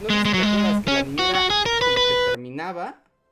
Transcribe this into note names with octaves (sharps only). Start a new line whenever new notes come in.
G#3
G#3
F#3
G#3
C#4
F#4
F#4
G#4
A#4
B4
B4